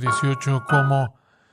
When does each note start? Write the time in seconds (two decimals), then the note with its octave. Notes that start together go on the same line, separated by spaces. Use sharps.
0.06 C#6 F6
0.69 D#6 F#6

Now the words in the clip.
18 como